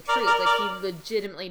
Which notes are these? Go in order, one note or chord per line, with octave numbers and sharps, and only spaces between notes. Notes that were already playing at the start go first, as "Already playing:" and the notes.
A#4 D5
A#4 D5
A#4 D5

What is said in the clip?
truth." Like he legitimately